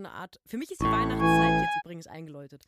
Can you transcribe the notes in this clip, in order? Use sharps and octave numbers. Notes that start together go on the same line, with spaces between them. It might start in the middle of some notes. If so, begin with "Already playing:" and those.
A1 A2 C#6
E3 G#5